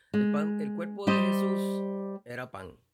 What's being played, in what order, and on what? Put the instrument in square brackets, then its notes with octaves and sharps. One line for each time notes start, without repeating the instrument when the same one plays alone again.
[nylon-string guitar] G#3
G3 G4 C5 D#5